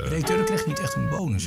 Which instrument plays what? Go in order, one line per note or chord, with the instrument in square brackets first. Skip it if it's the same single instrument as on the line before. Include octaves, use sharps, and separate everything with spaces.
[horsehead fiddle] A4
C#5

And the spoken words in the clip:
De redacteur kreeg niet echt een bonus.